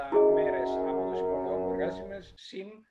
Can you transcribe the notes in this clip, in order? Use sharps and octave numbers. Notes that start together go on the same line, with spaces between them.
F#2 E4 G#4 D#5